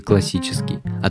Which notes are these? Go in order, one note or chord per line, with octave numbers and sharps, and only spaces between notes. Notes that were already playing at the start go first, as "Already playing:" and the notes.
D3 F3 F#3 G#3
C4
A2 C#3 F#3 G#3
G#2 F3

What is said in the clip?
классический, а